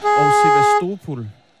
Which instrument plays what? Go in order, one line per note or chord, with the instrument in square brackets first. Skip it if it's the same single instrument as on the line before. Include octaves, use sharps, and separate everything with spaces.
[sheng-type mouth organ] G#4